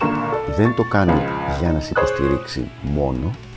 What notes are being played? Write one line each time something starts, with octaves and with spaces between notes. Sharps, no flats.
G#1 A#2 D3 A#4 C#6 E7
A4 D5
C#6 A6
C#2 C#3 F3 G#3
D#4
G#4 C5 C#5 D#6 F#6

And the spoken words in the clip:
Δεν το κάνει για να σε υποστηρίξει μόνο,